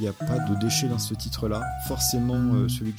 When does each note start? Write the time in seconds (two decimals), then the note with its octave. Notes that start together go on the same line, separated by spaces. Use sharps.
0.20 D#3 E5
0.32 F5
0.39 F#5
0.44 G#2 F5
0.56 F5
0.67 D#3 F#5
0.91 G#2
1.14 C2
1.38 C2
1.55 F5
1.62 C2 F#5
1.86 C2
2.10 C2
2.33 B2
2.56 C2